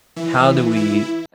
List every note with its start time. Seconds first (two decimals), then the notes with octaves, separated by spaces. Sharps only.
0.16 E3
0.76 E4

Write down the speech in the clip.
how do we